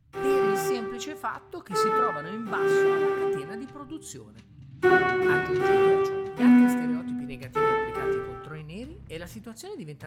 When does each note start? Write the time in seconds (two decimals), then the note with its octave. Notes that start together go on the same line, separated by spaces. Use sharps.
0.16 G4
1.72 A4
2.50 G4
4.83 F#4
5.22 F#4
5.61 G4
6.38 B3
7.56 A4
7.95 G4